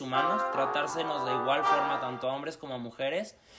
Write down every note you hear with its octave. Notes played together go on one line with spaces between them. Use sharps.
C4 F4 G4
A#3 D4 F#4 G#4
G3 B3 E4
B3 D4 G4 G#4
G3 A#3 D#4 G4